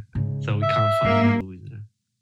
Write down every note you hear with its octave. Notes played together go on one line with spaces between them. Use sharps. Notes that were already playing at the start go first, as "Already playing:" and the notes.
G#2 C#3
E5
G#2 A#3